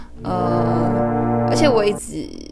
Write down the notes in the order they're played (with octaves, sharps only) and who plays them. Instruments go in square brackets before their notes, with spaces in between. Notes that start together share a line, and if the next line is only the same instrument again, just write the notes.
[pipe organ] A#2 D3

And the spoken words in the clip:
呃，而且我一直